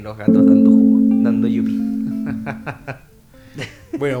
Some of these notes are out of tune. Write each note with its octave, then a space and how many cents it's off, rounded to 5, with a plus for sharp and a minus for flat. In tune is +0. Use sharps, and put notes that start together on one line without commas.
A3 +0 C4 +40